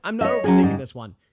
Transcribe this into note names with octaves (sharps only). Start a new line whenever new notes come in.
C#5 D#5 E5
F#3 C#4 G#4
G#2 G3